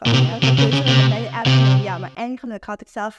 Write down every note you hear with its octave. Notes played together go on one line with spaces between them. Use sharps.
A#2
C3
C3
C#3
C#3
C3
C3